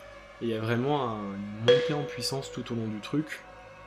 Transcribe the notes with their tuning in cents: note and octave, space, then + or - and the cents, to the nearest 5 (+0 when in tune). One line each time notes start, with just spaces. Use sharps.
B4 -15